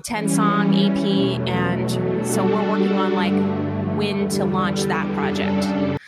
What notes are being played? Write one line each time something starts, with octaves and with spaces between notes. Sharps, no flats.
E3 G3 C#4
E2 B2 F#3 A3
G3 D4 F#4 A4
G2 D3 A3
E2 D3 G3
F#2 C#3 G3 D4 A4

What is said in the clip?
10 song EP. And so we're working on like when to launch that project.